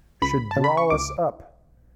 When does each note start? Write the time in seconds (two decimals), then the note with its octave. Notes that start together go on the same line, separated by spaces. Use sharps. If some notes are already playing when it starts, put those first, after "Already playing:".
0.22 C#2 B5
0.51 A5
0.56 C#3
0.64 B5
0.77 C#6
0.90 C#2 D6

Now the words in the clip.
should draw us up